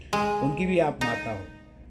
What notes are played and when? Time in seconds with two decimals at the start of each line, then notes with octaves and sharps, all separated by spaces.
0.13 G#3
1.01 D#4